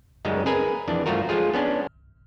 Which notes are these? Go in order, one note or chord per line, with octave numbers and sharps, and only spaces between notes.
F#2 C#3 G3 G#3 D#4
G#4 A#4 B4 G#5
F2 E3 D4
G2 F3 A3 F4 F#4 A#4
F3 G#3 F4 G#4
B3 C#4 D4